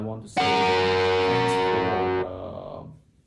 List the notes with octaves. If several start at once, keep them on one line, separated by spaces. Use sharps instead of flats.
F#4 A#4